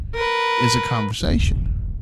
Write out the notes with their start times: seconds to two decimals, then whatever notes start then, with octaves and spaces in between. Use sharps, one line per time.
0.15 A#4 B4